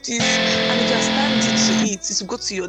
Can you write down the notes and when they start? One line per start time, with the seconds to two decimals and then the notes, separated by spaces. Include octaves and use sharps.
0.20 A3 C4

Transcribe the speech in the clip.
this? And if you are standing to eat, it will go to your